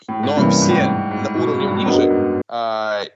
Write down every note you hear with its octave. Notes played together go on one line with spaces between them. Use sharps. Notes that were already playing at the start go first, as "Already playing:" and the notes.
A2
G#2
G2 C3 E3 G3 A#3 C#4
G#2
A2
G#2
G#2
B2
G2
G#2
G2
F#2 B3 D4 F#4 A#4 D#5
G#2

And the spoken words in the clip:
Но все на уровнем ниже э,